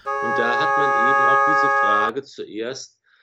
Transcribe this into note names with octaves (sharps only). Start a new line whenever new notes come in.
G#4 C#5